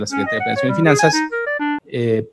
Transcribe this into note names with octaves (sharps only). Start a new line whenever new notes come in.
C#4
D#5
F#5
C#5
G3
G#4
G#5
D#4
A#4
D5
D4